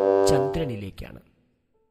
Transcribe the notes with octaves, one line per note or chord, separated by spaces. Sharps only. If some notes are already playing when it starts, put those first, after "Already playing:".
Already playing: G2